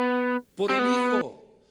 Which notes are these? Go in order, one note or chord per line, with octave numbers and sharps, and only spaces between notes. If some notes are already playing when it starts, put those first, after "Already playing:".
Already playing: B3
C4
B3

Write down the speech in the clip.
Por el Hijo.